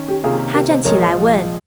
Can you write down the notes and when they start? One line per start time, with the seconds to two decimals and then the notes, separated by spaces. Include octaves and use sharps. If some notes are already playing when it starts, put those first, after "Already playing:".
Already playing: D#3 C#4
0.08 G4
0.24 C3 D#3 A#3 C#4 F4 G#4
0.54 G4 A#4
0.69 C5 D#5
0.85 A#1 A#2 F3 G#3 A#4 C#5